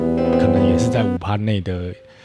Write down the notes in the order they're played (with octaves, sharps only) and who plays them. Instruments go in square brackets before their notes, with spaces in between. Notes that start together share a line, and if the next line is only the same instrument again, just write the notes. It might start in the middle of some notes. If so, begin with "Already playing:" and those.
Already playing: [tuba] E2 [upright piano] G3 B3
[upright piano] C4
B3
C4
B3
B3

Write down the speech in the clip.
可能也是在五趴内的